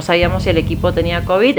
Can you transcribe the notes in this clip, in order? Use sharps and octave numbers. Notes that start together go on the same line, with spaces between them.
G1 C#2 F#2 A2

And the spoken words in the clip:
sabíamos si el equipo tenía COVID,